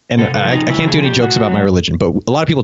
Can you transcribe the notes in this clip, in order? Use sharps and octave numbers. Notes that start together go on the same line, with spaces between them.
C3 A4
A4
F3
D#4
C#3 E4
G#4
F3
G4
A2 F#4
F#3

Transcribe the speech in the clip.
And I, I can't do any jokes about my religion, but a lot of people